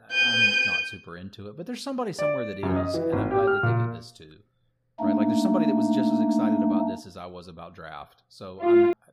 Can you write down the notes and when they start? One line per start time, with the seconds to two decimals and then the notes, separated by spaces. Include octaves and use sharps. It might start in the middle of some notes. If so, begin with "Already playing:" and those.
0.12 G6 D#7
2.19 D5
2.63 F#2
2.76 D#5
2.94 E3
3.13 G#1
3.31 G4
3.47 F6
3.63 A#2
5.00 A3 A#3 D4 D#4
8.62 F4